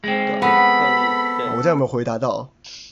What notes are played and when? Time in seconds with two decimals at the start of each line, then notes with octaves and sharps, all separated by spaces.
0.04 G#3 C4
0.42 B3 A4 B5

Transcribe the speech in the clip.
对啊，合理。对，我这样有没有回答到？